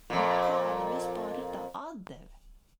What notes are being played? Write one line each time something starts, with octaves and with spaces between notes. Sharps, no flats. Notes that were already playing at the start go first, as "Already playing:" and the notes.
F2 A#2